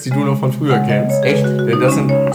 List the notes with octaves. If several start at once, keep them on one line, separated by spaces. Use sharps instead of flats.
C#3 G#3
C#3 G#3 F#5
D#5
C#5
G#4
C#3 G#3 B4
F#4
F#4
D#4
C#3 G#3 C#4
C#5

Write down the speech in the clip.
die du noch von früher kennst. Echt? Denn das sind